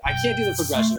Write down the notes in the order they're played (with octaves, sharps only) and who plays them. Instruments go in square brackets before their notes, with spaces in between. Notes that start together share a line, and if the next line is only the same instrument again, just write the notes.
[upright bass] F#2 B2 [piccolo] G5
[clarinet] A3 [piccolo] C6